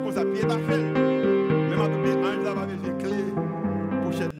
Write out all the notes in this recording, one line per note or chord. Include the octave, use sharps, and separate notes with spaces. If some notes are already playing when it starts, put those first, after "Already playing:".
Already playing: D#3 C4
G3
D#3
D#3
C4
G3
D#3
D#3
C4
G3
G2
C4
G#3
E3
G2
C4